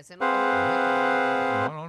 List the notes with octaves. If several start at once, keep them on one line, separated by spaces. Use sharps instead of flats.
C4 G#4 B4 C5 F5 F#5